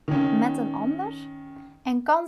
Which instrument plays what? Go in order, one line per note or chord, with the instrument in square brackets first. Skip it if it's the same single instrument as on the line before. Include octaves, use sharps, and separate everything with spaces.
[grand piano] D#3 C#4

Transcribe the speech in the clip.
met een ander en kan